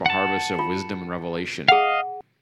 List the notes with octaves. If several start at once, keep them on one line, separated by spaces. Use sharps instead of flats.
F#5 A5
F4
G#4 D#5 F5 F#5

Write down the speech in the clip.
a harvest of wisdom and revelation.